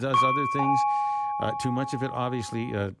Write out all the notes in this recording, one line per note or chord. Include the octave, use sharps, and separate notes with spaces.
C#6 D7
G#5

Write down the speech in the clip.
does other things. Uh, too much of it, obviously, uh,